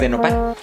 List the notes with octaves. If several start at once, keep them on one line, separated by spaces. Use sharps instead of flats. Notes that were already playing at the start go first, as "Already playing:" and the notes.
A#3